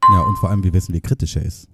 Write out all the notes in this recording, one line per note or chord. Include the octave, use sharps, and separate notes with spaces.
C6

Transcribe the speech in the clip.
Ja, und vor allem, wir wissen, wie kritisch er ist.